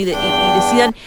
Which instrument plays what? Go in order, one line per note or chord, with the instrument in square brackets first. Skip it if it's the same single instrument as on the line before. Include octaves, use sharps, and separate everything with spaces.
[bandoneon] E2 G2 D4 [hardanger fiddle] G5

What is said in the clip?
y, de- y- y decidan